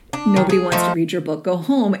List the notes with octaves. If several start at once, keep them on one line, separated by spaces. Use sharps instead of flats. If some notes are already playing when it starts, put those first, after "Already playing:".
D4
D#3
G#4
F3 A3 D#4 C5